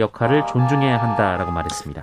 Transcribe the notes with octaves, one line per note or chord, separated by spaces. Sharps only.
G3 G#3 A#3
A#3 G4 G#5 A5
G#4